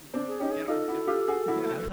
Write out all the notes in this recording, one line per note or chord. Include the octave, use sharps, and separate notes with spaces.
C4 D4
G#4
C#4 D#4 G4
G#4
D#4 F4 A4
E4 F#4
F4 G4
F#4 G#4
E4 F#4